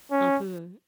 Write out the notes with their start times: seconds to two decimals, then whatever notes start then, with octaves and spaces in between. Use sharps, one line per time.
0.12 C#4